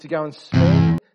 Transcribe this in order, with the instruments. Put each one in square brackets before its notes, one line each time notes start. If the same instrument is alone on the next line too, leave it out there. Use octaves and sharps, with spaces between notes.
[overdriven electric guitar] E2 [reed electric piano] G2 C3